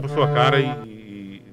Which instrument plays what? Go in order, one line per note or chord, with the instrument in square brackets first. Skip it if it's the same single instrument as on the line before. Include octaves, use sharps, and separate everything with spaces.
[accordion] D3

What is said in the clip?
pra sua cara e, e